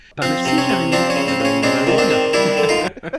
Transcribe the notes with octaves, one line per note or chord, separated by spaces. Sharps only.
F3 C4
C3 C4
C#4
C3
F3 C4 D4
C#4
C#3
C4
C#3 C#4
G#3 C4 D4
D#3
C4 D4
D#3
G3 D4 E4
D3
D#4 F4